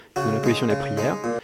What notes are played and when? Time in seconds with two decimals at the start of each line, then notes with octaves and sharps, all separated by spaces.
0.16 C#3 F#4
0.43 G#3 D#4
0.70 C#3
0.97 G#3 D#4
1.24 A#2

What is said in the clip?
dans la position de la prière,